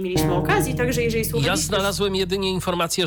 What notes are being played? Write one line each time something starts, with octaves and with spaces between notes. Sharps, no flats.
F1 C2 D3 D#3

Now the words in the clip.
mieliśmy okazji, także jeżeli Ja słuchaliście... znalazłem jedynie informację,